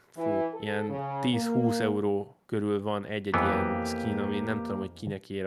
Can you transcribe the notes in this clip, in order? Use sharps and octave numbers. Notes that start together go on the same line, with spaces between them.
E3
A4
C#3
A#3
F2 E3 A#3 B3 G4 B4